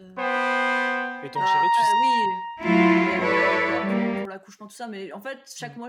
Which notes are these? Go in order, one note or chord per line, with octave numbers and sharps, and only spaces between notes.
B3 C5 G5
A#5
F#3 A3 E4 F4
E4 A4 B4 C#5 D5
G3 A#3